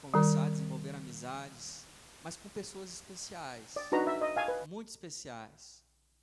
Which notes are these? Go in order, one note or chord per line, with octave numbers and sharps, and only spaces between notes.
D#3 G3
D5
D4 D#4 F#4 B4 A#5
E5
D#5
F5 G#5 A5
B4